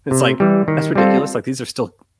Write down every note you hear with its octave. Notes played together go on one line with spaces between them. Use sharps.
C3
E3 G3
D#3
G3 C4 F4 A4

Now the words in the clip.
It's like that's ridiculous. Like these are still